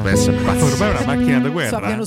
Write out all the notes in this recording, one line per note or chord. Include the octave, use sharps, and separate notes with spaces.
D#2 G#2 B3 B4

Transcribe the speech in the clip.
Pes è Ormai è una macchina da guerra. Sappiano so, eh.